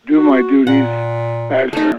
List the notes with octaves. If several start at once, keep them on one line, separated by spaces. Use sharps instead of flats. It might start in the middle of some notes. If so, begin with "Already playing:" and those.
F#4
A#2 F#5
A3 D#4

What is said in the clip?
do my duties as her